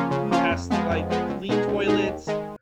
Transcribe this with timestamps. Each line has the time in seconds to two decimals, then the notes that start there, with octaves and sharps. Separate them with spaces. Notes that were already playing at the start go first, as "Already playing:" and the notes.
Already playing: C#3 F3 A#3 C#4 F4
0.11 C#3
0.31 F3 A#3 C#4 F4
0.51 F2
0.70 F3 G#3 B3
0.90 F2
1.10 F3 G#3 B3
1.29 C#2
1.49 B2 G#3 D#4 G#4
1.68 C#2
1.87 B2 G#3 D#4 G#4
2.07 D#2
2.27 D#3 G#3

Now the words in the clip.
who has to like clean toilets